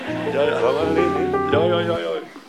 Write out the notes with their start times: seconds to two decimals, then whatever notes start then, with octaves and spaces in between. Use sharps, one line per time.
0.07 A#2 F3 D#4
0.26 A4
0.43 A#4
0.61 A#4
0.79 F2 D3 F#3 G#4
0.98 G4
1.16 F#4
1.33 G4
1.52 A2 F3 G#4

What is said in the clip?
Ja, ja, dat was geleden, hè. Ja, ja, ja, ja.